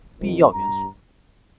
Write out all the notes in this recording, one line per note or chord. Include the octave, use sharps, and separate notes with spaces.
F2 C3 D#3 F3
G2 A#5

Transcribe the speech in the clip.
必要元素。